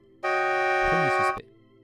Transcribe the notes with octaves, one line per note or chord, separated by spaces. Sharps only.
F#4 C#5 D#5 G5